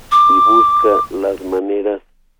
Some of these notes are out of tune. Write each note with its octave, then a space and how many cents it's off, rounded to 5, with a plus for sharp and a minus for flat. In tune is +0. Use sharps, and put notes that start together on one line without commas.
D6 +10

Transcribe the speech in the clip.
y busca las maneras